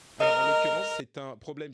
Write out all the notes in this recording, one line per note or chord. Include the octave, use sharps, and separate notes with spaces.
A#4 D#5